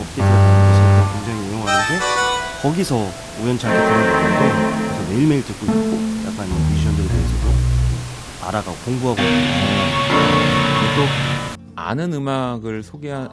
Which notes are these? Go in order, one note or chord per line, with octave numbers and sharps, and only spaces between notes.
G2
D#5 G5 E6
A5
F#4 B4 D5
B4 F#5
D#3 F#3 A3 C4
A3
D#2
A#1
B1
C#2 A#2 B3 A#4 C#5 F5
F2 D3 A#3